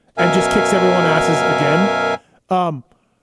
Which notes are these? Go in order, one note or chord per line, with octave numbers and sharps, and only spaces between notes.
F#2 B2 A#4 E5 F5 G#5